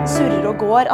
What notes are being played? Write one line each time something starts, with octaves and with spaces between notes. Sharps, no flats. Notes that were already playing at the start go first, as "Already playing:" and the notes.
Already playing: D2 D3 D4
D4
E4
D4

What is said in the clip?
surrer og går.